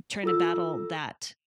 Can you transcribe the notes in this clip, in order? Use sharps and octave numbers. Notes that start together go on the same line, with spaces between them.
F4 A4 E6